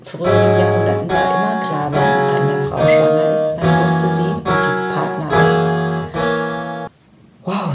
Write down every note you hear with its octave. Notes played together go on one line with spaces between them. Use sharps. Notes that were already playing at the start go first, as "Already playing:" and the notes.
G#2 F#3 C#4 E4
F#3 C#4 F#4
C#3 F#3 C#4 E4
D#3 A#3 D#4
F#2 E3 A#3 C#4
F#3 C#4 E4 A#4
F#2 E3 A#3 E4 G#4
E3 A#3 C#4